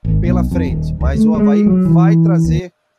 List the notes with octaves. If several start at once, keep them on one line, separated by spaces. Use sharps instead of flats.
G#1
B1
F2
D#1
D2
A3
G#3
F#3
E3
D#2